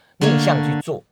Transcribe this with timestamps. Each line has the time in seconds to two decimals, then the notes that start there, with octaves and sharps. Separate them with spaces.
0.21 D3 A3 A#3 C#5